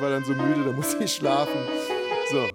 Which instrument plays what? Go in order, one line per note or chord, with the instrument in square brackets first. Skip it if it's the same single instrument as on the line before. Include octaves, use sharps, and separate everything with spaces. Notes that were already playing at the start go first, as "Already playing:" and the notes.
Already playing: [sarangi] C5
[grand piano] D#4 F4
D4 E4
[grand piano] D4 E4 [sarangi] B4
[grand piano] C#4 D#4
C#4 D#4
F#4 G#4
G#4 A#4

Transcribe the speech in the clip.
war dann so müde, da musste ich schlafen. So,